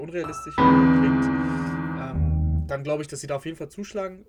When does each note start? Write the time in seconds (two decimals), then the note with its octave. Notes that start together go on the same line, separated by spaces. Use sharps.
0.24 E6
0.58 E2 G#2 D3 E3 A#3 C4 B4 B5
2.13 F1 D#2 G3